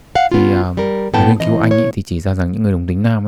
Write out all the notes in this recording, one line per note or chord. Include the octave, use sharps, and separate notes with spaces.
F5 F#5
B3 C#4 F4
G3 A#4
D2 A2 B3 G5 A5
E3 C4 D#5
C#5